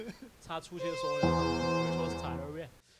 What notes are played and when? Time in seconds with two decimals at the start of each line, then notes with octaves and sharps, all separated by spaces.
0.80 C5
1.23 E2